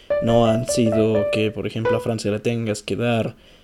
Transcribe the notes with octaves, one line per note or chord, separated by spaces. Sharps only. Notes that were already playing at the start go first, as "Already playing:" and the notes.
D5
D5
E5
D5
D5
E5
D5
B4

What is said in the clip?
No han sido que, por ejemplo, a Francia le tengas que dar